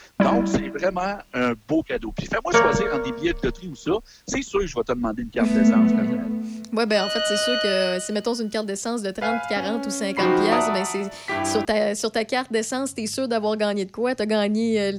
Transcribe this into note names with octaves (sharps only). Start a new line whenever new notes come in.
G3 E4
A#3 C#5 D5
A3 B3
D#5 F#6
B4 F5 G#5
C#4
F3 D#4 F#4 G4 B5 C7
D5 E5 F#5 A5 A#5 D#6
G2 E4 G4 B6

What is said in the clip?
Donc, c'est vraiment un beau cadeau. Puis, fais-moi choisir entre des billets de loterie ou ça. C'est sûr que je vais te demander une carte d'essence, Ouais, ben en fait, c'est sûr que si mettons une carte d'essence de 30, 40 ou 50 pièces, ben c'est sur ta sur ta carte d'essence, t'es sûr d'avoir gagné de quoi, t'as gagné euh,